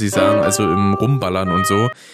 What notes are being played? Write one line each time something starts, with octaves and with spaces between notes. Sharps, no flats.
G3 C#4 D#4
G4
D#5